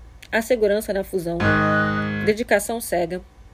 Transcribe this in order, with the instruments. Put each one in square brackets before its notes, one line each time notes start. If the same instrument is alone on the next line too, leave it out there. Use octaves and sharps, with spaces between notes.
[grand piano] G#2 D#3 [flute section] D#5 D#6 F#6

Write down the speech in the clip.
a segurança na fusão, dedicação cega,